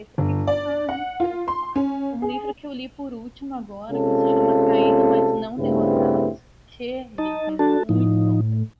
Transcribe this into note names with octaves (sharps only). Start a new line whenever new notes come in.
G1
D5
F#5
F4
C6
C#4
G#4
C3 G#3 C#4 F4 A4
G2 C#3 A3 B3 C4 E4
D#4 D#5 A5
D4 F#4 A4 A5
A2 F3 D#4